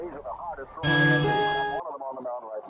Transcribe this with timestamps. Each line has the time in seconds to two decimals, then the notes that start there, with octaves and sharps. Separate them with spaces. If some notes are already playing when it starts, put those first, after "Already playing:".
0.83 D3 E3 G#6
1.24 D#4 G#4